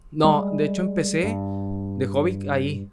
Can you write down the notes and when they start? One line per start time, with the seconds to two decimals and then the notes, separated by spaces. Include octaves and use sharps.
0.24 G3 G#3
1.24 G2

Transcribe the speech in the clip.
No, de hecho empecé de hobby ahí.